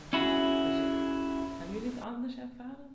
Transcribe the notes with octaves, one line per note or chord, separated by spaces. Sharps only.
C#4 E4 F#4 G#4